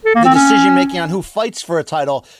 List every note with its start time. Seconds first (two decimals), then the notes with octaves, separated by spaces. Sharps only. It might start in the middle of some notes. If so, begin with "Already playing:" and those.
0.05 A4
0.15 A#3
0.25 C4
0.35 C#4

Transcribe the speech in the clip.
the decision making on who fights for a title.